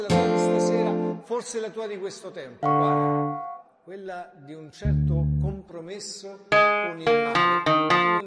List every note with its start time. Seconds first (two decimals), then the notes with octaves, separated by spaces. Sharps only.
0.10 F3 A3 B3 C4 D4 F4
2.63 D3 F5 F#5 C#6
4.85 D2
6.52 G#3
7.07 A#3
7.35 F3
7.66 D#3
7.90 F3